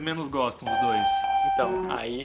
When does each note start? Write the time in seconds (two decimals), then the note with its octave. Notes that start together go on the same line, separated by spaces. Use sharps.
0.67 G5
0.94 G5
1.24 G5
1.62 F#3
1.83 F#2